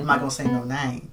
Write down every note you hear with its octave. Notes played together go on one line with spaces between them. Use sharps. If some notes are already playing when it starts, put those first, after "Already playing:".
B3
B3